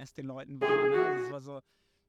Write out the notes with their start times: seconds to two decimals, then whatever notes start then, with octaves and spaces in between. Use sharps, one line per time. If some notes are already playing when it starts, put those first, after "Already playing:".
0.62 G#4
0.94 F#4